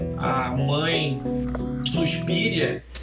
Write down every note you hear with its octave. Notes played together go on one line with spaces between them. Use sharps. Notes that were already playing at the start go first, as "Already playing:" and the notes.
Already playing: E2 B2 F#3 B3 E4
E2 B2 F#3 B3 E4
B2 G#3 C#4 F#4
B2 G#3 C#4 F#4
C#2 B2 B3
C#2 B2 B3
E2 B2 F#3 E4
E2 B2 F#3 E4
C#3 F#3 E4 C#5